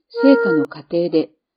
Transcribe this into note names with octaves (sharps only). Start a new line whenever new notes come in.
A#4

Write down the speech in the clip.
成果の過程で、